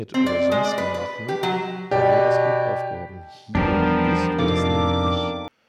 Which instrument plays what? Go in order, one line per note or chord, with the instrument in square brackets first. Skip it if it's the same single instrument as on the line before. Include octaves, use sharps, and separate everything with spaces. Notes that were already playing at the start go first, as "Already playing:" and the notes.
[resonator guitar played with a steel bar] C4
D5
G#3
D5
B4
B4
G4
F#3
[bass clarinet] B2 [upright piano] G4 [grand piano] D5
[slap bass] E2 G3 [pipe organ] F3 [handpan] B3 [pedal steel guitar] D4 G4 A#4
[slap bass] F2 C3 [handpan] D#4 A4 F5 [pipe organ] D6